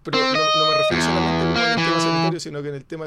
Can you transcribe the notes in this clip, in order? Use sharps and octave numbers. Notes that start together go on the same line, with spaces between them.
C4
D#5
E2
A#3
E3